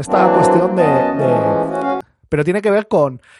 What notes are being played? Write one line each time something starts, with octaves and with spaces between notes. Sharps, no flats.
E3 F#3 A#3 C4 D4
F#2 B3 C#4 F#4 D#5 A5
E3 F3 G#3 A3 C#4
C#4 F#4
C#4 F#4 F5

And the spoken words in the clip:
esta cuestión de, pero tiene que ver con